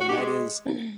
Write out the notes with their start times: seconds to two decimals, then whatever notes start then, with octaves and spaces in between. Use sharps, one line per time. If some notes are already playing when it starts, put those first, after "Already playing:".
0.01 F#4
0.09 G4
0.17 G#3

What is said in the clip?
And that is,